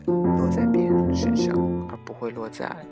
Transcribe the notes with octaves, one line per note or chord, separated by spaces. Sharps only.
F3
F2
F1
A#3
F3
F2
F1
A#3
F3
F2